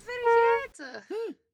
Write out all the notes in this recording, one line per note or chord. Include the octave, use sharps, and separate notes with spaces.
A#4